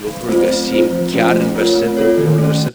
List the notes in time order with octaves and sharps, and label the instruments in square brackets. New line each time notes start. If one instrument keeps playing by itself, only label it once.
[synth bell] F#3
A3 C4 F4 C5
C4
F4 C5
F3
A3 C#4 F4 C5
A3
C4 F4 A#4 C#5
C4
F4 A4 C#5
D#3
A3 C#4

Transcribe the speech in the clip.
lucru îl găsim chiar în versetul, primul verset